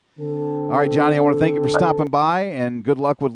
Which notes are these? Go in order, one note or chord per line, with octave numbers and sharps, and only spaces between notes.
D3 C4 A4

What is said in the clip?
All right, Johnny, I want to thank you for stopping by and good luck with